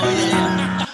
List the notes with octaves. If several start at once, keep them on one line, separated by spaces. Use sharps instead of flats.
B2
A2
F#2